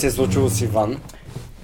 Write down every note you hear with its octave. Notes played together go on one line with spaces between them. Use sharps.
F#2 A2